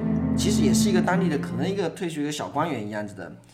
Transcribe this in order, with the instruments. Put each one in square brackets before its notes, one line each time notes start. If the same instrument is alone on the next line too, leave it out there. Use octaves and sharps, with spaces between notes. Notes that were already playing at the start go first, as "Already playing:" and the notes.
Already playing: [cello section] E2 C3 D#3 A3
A3
F3